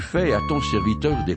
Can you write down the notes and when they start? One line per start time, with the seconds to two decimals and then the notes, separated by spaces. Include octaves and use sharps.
0.17 D2
0.29 C#6
1.10 G#1 D2 G5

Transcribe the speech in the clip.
fais à ton serviteur des